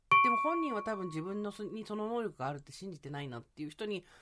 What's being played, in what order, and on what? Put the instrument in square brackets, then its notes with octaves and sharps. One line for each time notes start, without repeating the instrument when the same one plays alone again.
[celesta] C#6 D7